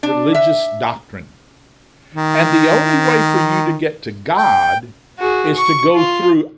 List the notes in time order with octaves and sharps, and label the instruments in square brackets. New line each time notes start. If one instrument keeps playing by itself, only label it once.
[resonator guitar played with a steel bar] D4
E5
[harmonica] D#3
G5
[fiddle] F#4 G#4
C#6
F4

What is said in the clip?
religious doctrine. And the only way for you to get to God is to go through